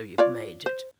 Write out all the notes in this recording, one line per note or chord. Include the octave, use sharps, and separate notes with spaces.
F4 C#5 D5
C5